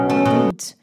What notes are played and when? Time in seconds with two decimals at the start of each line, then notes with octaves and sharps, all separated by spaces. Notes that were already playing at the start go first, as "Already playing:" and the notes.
Already playing: B2 F#3 C#4
0.10 A3
0.25 B2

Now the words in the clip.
doet.